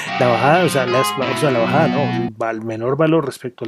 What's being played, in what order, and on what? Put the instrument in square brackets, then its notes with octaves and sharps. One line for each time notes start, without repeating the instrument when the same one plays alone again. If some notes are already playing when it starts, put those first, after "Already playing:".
[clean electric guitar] B1 F5 [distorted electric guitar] F#4 G4
[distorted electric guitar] F3
[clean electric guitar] G#2 C6 [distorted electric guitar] G#4
[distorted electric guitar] B2 [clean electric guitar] E4
[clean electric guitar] F#3 B3